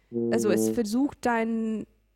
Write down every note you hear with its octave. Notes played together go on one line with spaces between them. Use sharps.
A#2
A2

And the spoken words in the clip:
also es versucht deine